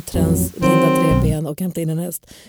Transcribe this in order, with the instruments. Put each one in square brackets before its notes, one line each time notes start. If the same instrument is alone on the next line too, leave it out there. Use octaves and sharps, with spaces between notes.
[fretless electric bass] A1 F2 F#3
[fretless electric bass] D#3 F3 F#3 [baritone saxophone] C4
[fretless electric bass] B1